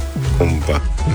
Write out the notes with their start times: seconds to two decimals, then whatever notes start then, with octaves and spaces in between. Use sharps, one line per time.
0.16 C3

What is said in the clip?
Cumva.